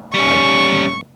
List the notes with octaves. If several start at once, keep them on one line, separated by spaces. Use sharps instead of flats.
G3 C#4 C#6